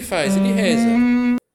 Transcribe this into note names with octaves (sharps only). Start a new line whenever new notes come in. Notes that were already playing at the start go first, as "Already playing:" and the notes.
G3
A#3
B3